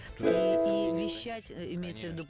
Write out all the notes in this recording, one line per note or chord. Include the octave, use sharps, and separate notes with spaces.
E4 G#4 A4 B4 C5 E5